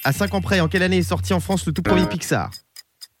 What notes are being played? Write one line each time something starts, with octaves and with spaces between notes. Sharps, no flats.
F2
F#2
E2
A1 G#2 D#4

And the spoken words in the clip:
À 5 ans près, en quelle année est sorti en France le tout premier Pixar?